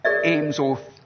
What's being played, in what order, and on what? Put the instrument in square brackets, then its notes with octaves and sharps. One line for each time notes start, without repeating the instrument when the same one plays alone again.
[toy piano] G#4 A#4 D5 E5